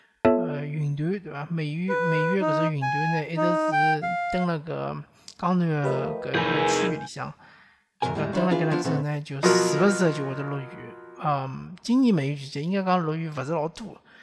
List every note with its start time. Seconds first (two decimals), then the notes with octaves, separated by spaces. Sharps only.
0.25 B3 F4 A4 C#5 E5 A5
1.89 B4
2.41 D#4
2.82 G#5
3.37 D#4
3.72 G5
4.03 F5
5.84 F3 A3 G4 A#4 B4 D#5
6.35 F1 E3 D#4 G#4 A#4 B4 G#5 G6
8.02 B1 F#2 A#2 F#3 A#4 G#5
8.14 E2 A2 G3 G#3
8.33 D#3 G3 D4 E4 C5
8.51 D4 E4 F4 G#4 B4
8.71 F3 B3 D4 F4
8.84 A#2 C#3 A3 B3 C4
9.43 B2 F3 F#3 F#4 A#4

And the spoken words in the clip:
呃云团，对伐？梅雨梅雨搿只云团呢，一直是登了搿江南个搿一块区域里向，就讲登了搿了之后呢，就时勿时就会得落雨。嗯，今年梅雨季节应该讲落雨勿是老多，